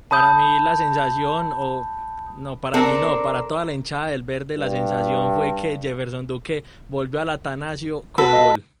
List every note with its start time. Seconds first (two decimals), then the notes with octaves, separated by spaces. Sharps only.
0.11 A5 B5 D#6 G6
2.74 C4 D4 A4 A#4
4.56 G2
8.18 F#4 A4 B4
8.32 D#5 F5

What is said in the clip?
Para mí la sensación, o no, para mí no, para toda la hinchada del verde la sensación fue que Jefferson Duque volvió al Atanasio con gol.